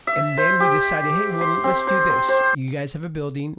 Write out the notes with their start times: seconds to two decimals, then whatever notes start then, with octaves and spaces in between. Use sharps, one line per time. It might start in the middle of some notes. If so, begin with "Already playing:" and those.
0.07 E5
0.37 C5
0.60 G4
1.41 C6
1.64 C4
1.87 C5
2.10 C6
2.28 C5